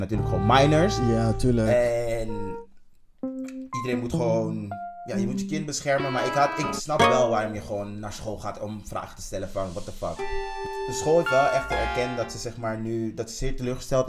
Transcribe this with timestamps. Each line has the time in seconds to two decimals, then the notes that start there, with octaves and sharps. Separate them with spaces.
0.14 A1 A2 D3 G4
2.28 A#4
3.23 C4
3.73 C6
3.93 B3
4.14 E3
4.71 F5
5.13 G3
6.00 E4 F#4
6.15 D#4 G#4 C#5 D5 E6
6.35 D#6 G6
6.63 E1 G3 A3 C#4 D#6
6.99 A#3 C#5 D#5
10.19 G4 A5
11.26 A5 C#6 F6
11.70 F4 G4 F5 G#5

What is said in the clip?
natuurlijk gewoon minors. Ja, tuurlijk. En iedereen moet gewoon, ja, je moet je kind beschermen, maar ik, had, ik snap wel waarom je gewoon naar school gaat om vragen te stellen van, what the fuck. De school heeft wel echt erkend dat ze zeg maar nu, dat ze zeer teleurgesteld